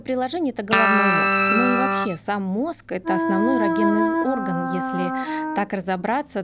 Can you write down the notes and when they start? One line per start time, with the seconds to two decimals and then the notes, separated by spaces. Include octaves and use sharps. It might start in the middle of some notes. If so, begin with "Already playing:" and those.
0.73 G3 E6
3.06 E4
4.25 C4
5.25 D#4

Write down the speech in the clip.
приложения– это головной мозг. Ну и вообще сам мозг– это основной эрогенный орган. Если так разобраться,